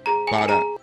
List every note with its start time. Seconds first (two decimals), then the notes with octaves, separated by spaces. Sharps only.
0.06 G#4 A#5
0.27 G#5
0.38 G#5
0.48 G#4 A#5